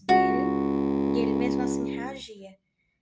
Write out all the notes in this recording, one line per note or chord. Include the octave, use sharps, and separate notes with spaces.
C#2 F#4